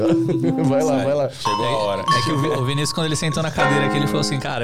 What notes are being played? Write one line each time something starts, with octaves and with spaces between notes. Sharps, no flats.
E4
C4
A#5 C6
C#6 A6
G#2 D#3 C4 F#5 F6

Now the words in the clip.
ó. Vai lá, vai lá. Chegou a hora. É que o, o Vinícius, quando ele sentou na cadeira aqui, ele falou assim: Cara,